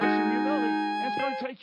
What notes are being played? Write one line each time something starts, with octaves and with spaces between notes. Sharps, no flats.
G#3 D#4 F#4 D#5 G#5
C5